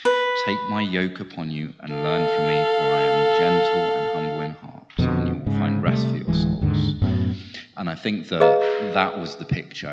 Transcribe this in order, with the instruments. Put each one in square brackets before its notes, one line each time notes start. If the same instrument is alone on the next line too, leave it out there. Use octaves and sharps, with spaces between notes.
[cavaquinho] B4
[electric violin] A4 F5
[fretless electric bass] F2 B2 D3
G#2 C#3
C3 G3 A3
D1 D2 E3 G#3
D#2 G#2 D3 D#3
F#2 A2 B3
[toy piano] G#4 B4 D#5 F5 A#5